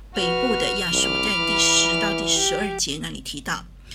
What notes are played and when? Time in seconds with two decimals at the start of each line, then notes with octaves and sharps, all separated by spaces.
0.16 F#4 B4 F6
0.92 C2 B5 D6
1.36 E3
2.35 G4